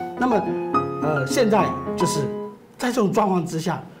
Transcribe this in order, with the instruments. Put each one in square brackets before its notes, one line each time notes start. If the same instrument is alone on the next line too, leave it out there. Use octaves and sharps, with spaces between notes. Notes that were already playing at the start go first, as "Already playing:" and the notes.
Already playing: [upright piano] F3 F#5
B3
G#5
F3
C#3 D#6
C#3
F6
C#3
F2 C#6
G#3
B5
G#3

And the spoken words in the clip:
那么，呃，现在就是在这种状况之下，